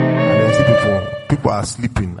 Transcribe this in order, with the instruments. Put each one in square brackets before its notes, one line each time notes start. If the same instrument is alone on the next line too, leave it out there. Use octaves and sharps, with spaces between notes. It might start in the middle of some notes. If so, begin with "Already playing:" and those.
Already playing: [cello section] C3 E3 A3 C4 D#4
[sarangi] C#5
D5